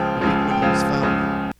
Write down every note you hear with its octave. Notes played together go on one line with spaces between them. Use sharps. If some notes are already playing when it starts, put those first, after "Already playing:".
Already playing: C#2 C#3 F3 G5
C#2 C#3 F3
G5
C#2 C#3 F3 F5
C#2 C#3 F3